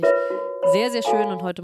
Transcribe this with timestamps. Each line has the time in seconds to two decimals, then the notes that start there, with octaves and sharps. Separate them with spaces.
0.03 F4 A#4 B4 C#5 E5
0.30 F#4
0.63 C#5 B5
1.05 F#4 A4 F5 G#5 A#5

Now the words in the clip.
ich sehr, sehr schön. Und heute